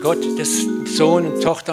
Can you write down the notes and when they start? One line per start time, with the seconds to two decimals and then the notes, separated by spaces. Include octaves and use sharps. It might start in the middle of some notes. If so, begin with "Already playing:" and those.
Already playing: C#4 F#4
0.09 A#3 G#4
0.23 A#3
0.38 D#4
0.53 G#3
0.68 F#4
0.82 G#3
0.98 C4 C5
1.12 F#4 A#4
1.26 C4 G#4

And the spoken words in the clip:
Gott, das Sohn und Tochter,